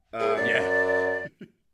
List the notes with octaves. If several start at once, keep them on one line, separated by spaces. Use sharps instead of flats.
C2 G#4
F#2 D5
F#2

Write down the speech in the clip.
Um, yeah,